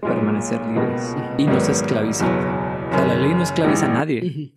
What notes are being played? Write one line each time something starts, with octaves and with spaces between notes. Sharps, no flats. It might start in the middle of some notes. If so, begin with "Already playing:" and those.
B1 A#2 G#3
C#2 B2 A#3
G#1 G#2 D#3 F#3 B3
F#1 E2 B2 F#3
F#1 F#2 D#3
A#1 G#2 E3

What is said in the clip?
permanecer libres y no se esclavicen. O sea, la ley no esclaviza a nadie,